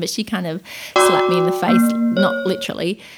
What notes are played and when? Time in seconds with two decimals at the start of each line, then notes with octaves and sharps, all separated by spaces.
0.96 F#4 D5 G5 C6 D6 E6
1.68 A#3
2.17 C#5